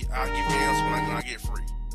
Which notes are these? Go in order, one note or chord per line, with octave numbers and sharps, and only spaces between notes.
G2 A#4
D#3 G#3
G2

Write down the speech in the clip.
I'll give you an answer when I, when I get free,